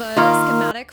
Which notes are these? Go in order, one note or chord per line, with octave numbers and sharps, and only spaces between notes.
D#3 A#3 F4